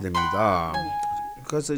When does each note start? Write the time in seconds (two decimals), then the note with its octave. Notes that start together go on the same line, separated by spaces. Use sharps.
0.15 F#5 G5 B5 C6
0.74 G#5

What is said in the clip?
됩니다. 네. 그래서